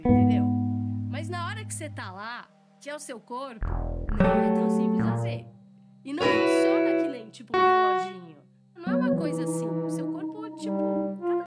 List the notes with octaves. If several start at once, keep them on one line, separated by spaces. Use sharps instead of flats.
G#2 B3
E1
D1
F#3 A3 G4
A#2
E4 F#4 A#4 B4 C#5
F#4
F#3 B3 C#5
E3
D#4
G3
F4